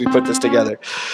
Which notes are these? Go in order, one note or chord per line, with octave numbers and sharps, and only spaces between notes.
C4
C4
C#4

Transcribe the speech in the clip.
We put this together.